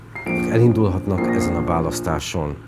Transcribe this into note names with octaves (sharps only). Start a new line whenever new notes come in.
C7
A#1 A#2 F3 D7
A#1 A#2 F3 C7
A#6
C7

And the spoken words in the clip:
ők elindulhatnak ezen a választáson.